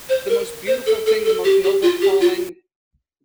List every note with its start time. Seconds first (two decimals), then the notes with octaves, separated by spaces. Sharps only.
0.09 C5
0.29 A#4
0.67 C5
0.86 A4
1.06 A4
1.25 A4
1.44 G4
1.64 G4
1.83 F4
2.02 G4
2.21 F4